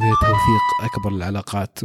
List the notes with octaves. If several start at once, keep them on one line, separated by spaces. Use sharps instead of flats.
A5
D6
D#5
B5